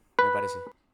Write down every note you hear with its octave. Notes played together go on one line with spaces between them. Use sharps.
B4